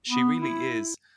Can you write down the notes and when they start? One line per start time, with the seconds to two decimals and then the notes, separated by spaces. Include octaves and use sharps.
0.09 B3
0.42 E4